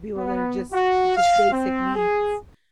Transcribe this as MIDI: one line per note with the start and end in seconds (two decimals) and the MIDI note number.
0.16 0.63 59
0.72 1.15 66
1.17 1.49 77
1.52 1.95 60
1.95 2.35 68